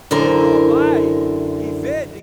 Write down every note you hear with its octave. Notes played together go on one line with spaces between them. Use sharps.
F#2 D3 E3 A#4 C5